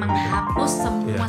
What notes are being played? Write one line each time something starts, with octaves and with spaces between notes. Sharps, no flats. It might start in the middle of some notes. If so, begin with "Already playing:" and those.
D3 G5 A#5
A#5 D6
C6
F3 A3 D4 F4 G5 A#5
F5 A5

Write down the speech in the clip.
menghapus semua Iya.